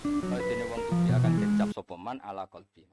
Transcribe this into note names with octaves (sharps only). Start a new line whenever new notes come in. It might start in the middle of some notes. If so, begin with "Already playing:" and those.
D4
F#3
B4
A#4
F3
B2
E3
G#3